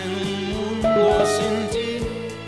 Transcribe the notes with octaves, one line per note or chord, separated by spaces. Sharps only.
E5
G#4
F#5
D#5